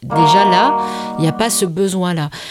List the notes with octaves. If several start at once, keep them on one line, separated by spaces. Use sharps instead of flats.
G3 A#3 D#4 F#4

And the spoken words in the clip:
déjà là, il n'y a pas ce besoin-là.